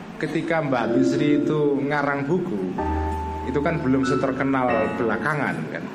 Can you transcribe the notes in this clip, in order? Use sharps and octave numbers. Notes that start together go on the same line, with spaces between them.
E4 F4 D5
D#2 D#4 G4 A5
F#4 E6 F#6
F#2 A4 C#5 F5 A#6 E7